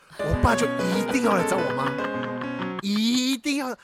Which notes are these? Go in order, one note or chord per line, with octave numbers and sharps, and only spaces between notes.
G#3 D5
B2
B2 C#5
C#4
G#3 B4
B2 A#4
B2 B4
C#4 A#4
G#3 A4
B2 B4
B2
C#4 B4
G#3 C5
B2
B2
C#4
F#3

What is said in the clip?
我爸就一定要来找我妈。一定要，